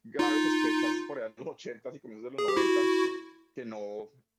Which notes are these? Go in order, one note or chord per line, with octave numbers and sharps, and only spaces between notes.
D#4 F4
G#4
G4
E4 F#4